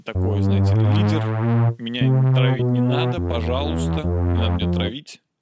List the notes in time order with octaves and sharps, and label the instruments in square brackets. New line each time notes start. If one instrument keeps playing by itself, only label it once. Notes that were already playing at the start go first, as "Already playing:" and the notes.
[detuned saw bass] F#2
G2
A2
G#2
A2
A#2
C3
B2
F2
E2
F2
F2